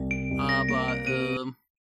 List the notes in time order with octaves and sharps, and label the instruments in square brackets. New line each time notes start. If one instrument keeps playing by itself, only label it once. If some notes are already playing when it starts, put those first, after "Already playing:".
Already playing: [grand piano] C2
[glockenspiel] D7
[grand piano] C2
[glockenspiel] A#6
[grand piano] A#3 [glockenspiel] D7
[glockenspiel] D7
[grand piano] C3 [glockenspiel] D#7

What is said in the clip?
aber äh,